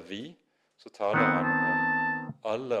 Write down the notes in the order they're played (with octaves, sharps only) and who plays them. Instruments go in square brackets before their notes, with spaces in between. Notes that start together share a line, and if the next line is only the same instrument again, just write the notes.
[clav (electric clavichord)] D#3 B3 C4 [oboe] F#5
[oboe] A5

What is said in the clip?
'vi', så taler han om alle